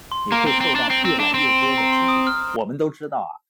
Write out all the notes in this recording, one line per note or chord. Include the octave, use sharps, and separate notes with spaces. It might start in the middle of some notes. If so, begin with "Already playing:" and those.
C6
A#3 A#5
C4
C4
D4
C4
C4
D4
C4
C6
C6
A#5
C6
D#6
F6